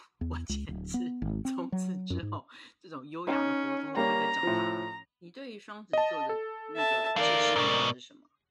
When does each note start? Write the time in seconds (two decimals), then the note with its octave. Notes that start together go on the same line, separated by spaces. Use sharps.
0.21 E2
0.49 C#2
0.69 D1
0.94 B3
1.22 G#1
1.45 C4
1.72 F#3
2.10 F#2
2.23 G#2
3.27 C#4 D#4
3.96 G3 A#3 C#4 A#5
4.43 A2 F3
5.93 D#5 A5
6.29 A4
6.76 E5 A5
7.16 D#4 A#4 D5 F5
7.56 G#2 B2